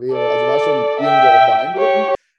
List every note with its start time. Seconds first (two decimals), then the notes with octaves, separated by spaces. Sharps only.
0.11 A4 D5
1.00 E5 G5
1.76 G4 C#5